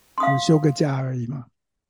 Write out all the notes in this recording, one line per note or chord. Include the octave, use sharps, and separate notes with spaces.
F5 C6 D#6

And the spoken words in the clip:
只休个假而已嘛，